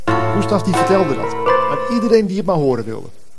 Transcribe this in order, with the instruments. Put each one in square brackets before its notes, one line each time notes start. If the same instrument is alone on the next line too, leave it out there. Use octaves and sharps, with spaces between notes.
[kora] A2 [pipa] F4 F#4 A4
[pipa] G3 A3 C4 [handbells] E4 F#5
[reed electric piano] A#4 B5
[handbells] B4 B5 A6 [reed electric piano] C5 D6